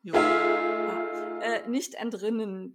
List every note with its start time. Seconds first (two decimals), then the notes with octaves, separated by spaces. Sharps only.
0.13 A3 D#4 F4 G#4 E5 F5